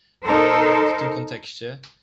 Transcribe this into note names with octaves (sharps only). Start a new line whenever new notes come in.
D#4 A4 A#4 C5